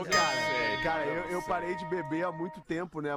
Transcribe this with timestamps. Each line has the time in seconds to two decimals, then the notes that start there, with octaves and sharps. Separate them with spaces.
0.12 D#4 D#5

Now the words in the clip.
Ô, cara, sei, cara, cara, eu eu, parei de beber há muito tempo, né?